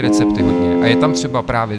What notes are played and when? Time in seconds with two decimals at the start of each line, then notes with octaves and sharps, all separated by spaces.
0.02 G#2
0.39 F2